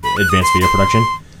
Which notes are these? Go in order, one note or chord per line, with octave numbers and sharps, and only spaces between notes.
B5
F#6
D#6
C6
C6